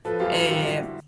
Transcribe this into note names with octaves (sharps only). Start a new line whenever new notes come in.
F3 A4 B4
F#2 F4 G4
F#2 F4
D3 F4 G4
G3 E4 F#4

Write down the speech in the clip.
é,